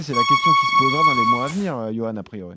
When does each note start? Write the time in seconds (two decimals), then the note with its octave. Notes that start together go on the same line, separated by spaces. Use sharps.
0.13 C#6